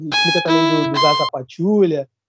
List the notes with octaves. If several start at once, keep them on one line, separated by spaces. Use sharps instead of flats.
G#5
E4
C6